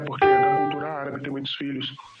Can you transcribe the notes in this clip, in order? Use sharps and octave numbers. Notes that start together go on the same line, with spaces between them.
G4